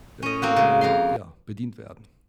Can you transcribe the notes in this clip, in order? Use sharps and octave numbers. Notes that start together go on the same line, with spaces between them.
C#4 D#5
A#3 C4 F#4
C#3 G#3
F2 A#4 F5 C6